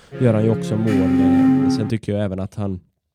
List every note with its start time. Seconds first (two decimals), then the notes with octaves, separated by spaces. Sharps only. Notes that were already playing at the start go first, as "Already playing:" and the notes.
0.11 C#3 F3
0.88 C4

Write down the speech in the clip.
gör han ju också mål. Eh, sen tycker jag även att han